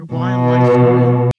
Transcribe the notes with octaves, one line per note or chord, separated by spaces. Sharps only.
B2